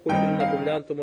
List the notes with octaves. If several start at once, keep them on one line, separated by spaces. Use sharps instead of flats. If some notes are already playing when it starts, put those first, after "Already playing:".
G2 D#3 G3 C4 D#4 G5
F5